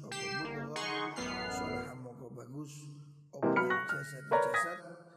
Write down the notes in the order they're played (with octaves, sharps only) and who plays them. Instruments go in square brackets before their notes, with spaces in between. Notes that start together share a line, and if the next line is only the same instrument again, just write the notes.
[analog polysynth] G4 G5 C7 E7
G1 A#3
D#4 G#4 F#5 C6 C#6
A1 F#2 B3 F6 C7
[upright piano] C3 E3 G#3 A#3 C4
F#3 B3 B5 F6 C#7
C#6 F#6 A#6
F6
A#4 B4 C#5 D5 A#5
D#6 G#6 A#6 B6